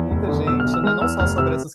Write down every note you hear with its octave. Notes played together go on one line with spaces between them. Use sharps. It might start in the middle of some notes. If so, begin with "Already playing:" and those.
Already playing: E2
F1
D3
B2 E6
F6
B1
E6
G#3 F6
E2 E6
F1 F6
C3 E6